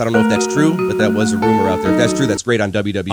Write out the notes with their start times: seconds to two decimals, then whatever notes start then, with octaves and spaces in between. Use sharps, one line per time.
0.14 A3 A#4
0.36 F#4
0.57 F#3
0.79 F#4
1.00 A3
1.21 A3
1.42 A3 A4
1.64 D4
1.85 F#3 D#4
2.06 F#4